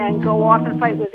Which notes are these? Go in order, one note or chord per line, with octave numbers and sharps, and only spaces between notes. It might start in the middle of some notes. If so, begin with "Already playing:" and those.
Already playing: A#3
E3
E3
D#4
B3
D#3
D#3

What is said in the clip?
and go off and fight with